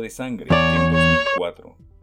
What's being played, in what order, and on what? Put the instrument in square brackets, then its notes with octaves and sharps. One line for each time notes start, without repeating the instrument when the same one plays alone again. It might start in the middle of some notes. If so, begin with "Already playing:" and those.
[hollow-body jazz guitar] E2 D5 [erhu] C#5
[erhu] C#5